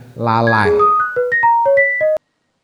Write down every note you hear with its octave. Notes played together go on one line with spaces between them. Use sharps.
G#6
G#4
D#6
F#6
B4
A#6
A#5
C#5
B6
D#5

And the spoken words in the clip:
lalai.